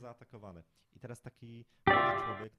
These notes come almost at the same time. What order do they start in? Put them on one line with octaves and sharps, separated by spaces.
G4 D5 E5 F4